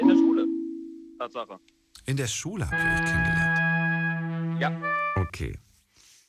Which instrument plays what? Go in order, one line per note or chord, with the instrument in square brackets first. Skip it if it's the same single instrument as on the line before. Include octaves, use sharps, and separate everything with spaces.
[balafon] B3 C#4 E4
[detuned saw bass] E3 [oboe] G#5
[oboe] D5